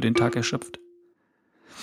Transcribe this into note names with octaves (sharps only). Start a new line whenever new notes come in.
F4